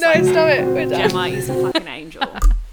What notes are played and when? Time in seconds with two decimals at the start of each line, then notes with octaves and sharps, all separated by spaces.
0.14 C#3 F#3
0.45 A#2
0.59 C4 F#4
1.04 A#2 F#3
1.28 C#3
1.35 C3
1.49 C4 F#4